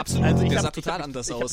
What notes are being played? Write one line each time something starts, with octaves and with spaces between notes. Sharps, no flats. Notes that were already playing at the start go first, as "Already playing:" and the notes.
F1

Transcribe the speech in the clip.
absolut. Also ich Der hab- sah ich total hab mich, anders ich hab aus.